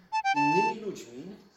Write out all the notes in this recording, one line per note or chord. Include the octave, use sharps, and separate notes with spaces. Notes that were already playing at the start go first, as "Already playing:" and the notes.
A5
G5
A5